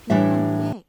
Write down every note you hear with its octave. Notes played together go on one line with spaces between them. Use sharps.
A2 E3 G3 D4 E5